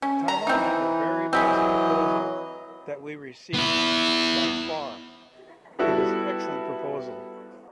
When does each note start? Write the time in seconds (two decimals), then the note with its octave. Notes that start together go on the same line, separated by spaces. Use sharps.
0.02 C#4
0.28 D#3 A#5
0.47 E3 C4 D#4
1.33 E3 F#3 C4 G4 G#4 D#5
3.54 B3 E4
5.79 G3 B3 E4 F#4 A4